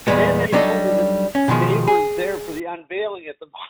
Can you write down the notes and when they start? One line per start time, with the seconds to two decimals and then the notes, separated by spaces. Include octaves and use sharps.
0.07 E2 A#2 G3 G#3 B3
0.52 F#3 G3 D4 D#4 A4 D#5
1.35 C#4
1.48 B2 D#3 F3 G#3
1.88 G#4